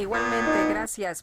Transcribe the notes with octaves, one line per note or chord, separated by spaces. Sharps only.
A#2 B3
D#4